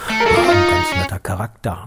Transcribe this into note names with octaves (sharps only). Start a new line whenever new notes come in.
A3
A#4
F#3 A4
A#3 F4
C4
D#4 F4
C#4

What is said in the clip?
war ein ganz netter Charakter.